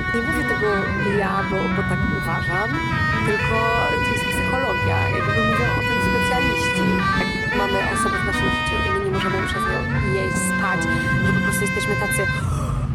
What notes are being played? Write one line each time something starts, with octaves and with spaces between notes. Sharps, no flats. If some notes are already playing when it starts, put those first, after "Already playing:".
Already playing: F#4
B3
G4
G3 F#4
C5
B4
F#3 A4
G4
E4
F#3 E4
F#4
G3
F#4
E4
D#4
A3 E4
A4
B4
C3 B4
F#2 B4
G2
A2 D#5
C5
D#5
A2 C5
B4
B4
F#2
E3
F#3 B4
B4
G4
G3 A4
A4
B3 B4
B4
A4
A3 G4
G4
F#4
B3 D#4
A3
G3 E4
F#4
E4
F#4
A3 G4
A4
A4
C5
F#3
E3
F#3
C5